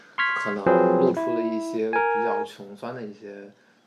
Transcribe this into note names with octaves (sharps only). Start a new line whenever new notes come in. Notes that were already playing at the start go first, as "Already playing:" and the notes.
C6 C#6 F6 G#6 B6
F3 F#3 C4 G#4 B4 C5
E4
A#4 G#5